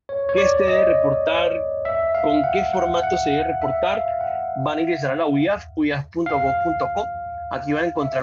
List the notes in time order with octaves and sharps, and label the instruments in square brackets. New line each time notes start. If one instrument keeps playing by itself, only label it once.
[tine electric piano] C#5
C#5
D5
D#5
E5
F5
F#5
F#5
F#5
F#5
E5
F5
F#5
F5
E5